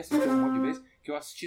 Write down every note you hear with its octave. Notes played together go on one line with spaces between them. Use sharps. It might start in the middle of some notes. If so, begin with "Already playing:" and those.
D4
C5
C4